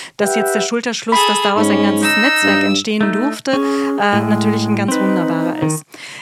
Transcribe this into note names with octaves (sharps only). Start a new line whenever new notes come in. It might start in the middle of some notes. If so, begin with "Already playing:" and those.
G4 B4 E5 F#5 G5
G#4 A4 B5
G#2 C#4
D#4 E6
G2
A3 D#4
C#4 G#4
A2 G#3
C4 D#4 B4
D#3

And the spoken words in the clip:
dass jetzt der Schulterschluss, dass daraus ein ganzes Netzwerk entstehen durfte, äh, natürlich ein ganz wunderbarer ist.